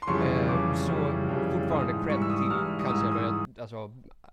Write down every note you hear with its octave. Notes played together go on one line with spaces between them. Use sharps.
C6
F2 C#3 E3 G3 C#6
F2 C#3 E3 G3 D6
F2 C#3 E3 G3
F2 C#3 E3 G3
G#2 E3 G3 D#6
G#2 E3 G3 C#6
E6
D#6
G#2 E3 G3 F6
D#6
G#2 E3 G3 E6
D#6